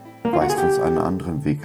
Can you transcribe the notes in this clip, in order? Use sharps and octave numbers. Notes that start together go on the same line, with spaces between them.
A#3
F4
F#4
G#4
G4